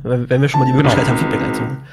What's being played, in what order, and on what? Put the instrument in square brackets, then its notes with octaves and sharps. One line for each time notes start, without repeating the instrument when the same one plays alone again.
[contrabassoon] D2 [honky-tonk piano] A5
[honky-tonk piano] C#2 [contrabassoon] G2
[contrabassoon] G#1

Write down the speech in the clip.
wenn, wir schon mal die Genau. Möglichkeit haben, Feedback einzuholen.